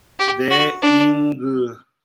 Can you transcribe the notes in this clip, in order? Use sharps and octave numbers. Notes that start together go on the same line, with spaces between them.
G4
F#4
D4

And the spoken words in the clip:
de Ingle.